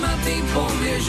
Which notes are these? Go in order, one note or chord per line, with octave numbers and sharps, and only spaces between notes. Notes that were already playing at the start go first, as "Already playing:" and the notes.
Already playing: C2
E3
C3
D3
E3